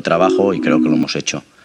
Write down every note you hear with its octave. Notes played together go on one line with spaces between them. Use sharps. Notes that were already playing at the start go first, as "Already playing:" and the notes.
F#4
C#4 E4
B3 D#4
B3
C#4